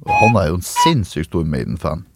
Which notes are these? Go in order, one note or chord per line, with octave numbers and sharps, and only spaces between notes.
G#5
B5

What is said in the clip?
Han er jo en sinnssykt stor Maiden-fan.